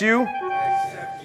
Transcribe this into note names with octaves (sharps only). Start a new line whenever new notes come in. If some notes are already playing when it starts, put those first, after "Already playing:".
G5
G#5
G5
F#4
G5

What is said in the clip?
you, I accept